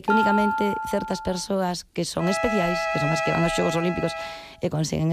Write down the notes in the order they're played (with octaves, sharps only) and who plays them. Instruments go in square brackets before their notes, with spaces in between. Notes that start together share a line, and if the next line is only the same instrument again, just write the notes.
[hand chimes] A5 F6
[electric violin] E5 G#5